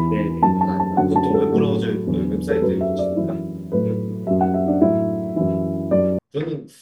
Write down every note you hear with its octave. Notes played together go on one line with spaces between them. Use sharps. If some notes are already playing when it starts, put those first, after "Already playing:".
Already playing: E2 E3 B5
F#2 F#3 A5
A5
A5
F#2 D3 F#3 F#5
A5
A4
A2 F#3 F#4
E2 D3 F#3
A4
F#2 F#3 B4
E5
D5
F#2 E3 E4
A2 F#3 B4
F#2 F#3 E5
F#5
E5
D4
A2 F#3 E4
F#2 E3 E4
F#2 F#3 D5